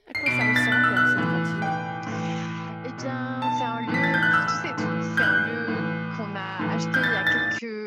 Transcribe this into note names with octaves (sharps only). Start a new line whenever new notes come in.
C7
B2 D7
B6
A6
F#6
E6
F#6
A2 E3
G5
A2 E3
B2
A5
A2 E3
B6
A6
G6
F#6
E6
A2 E3
G6
F#6
A2
E3
A2 E3
G6
A6
A6